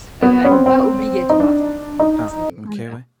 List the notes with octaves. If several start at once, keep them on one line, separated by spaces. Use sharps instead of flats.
B3
C#4
C4
C4
D#4
D4
D#4